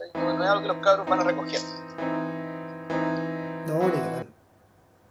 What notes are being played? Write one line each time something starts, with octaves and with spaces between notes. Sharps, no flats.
E3 C4 D#4
E3 C4 D#4
E3 C4 D#4
E3 C4 D#4
E3 C4 F#4